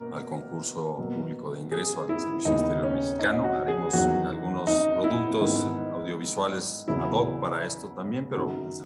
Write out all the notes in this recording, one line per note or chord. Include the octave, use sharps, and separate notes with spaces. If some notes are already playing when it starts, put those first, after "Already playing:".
Already playing: B2 A#3 A#4
B2 F#3 A#3
G#4
E4
D#2 C#3 G#3 B3 D#4
C#4
D#4
F#4
G#4
E2 D#3 F#3 F#4
D#4
E4
G#2 D#3 G#3 B3
E2 C#3 F#3 B3 E4
F#2 D#3 F#3